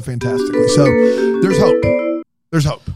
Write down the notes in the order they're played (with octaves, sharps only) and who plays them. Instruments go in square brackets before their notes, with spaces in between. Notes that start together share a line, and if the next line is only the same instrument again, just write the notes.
[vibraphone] B3 G4
D4 F#4
B3 A4 B4
D4 F#4
A#3 A4 B4
C#4 F#4
A#3 G4
C#4 F#4
B3 A4 B4
E4
B3 C5 D5
E4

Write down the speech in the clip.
fantastically. So there's hope. There's hope.